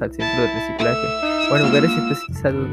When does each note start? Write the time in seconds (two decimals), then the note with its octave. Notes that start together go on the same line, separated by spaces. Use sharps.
0.20 E4 A5
0.79 A3 E5 E6
1.22 D#4
1.63 G#3 A#3 F4 F#5